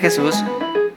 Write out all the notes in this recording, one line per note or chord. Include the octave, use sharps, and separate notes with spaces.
G#4
B3
G#3
B3
E4
G#4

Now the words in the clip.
Jesús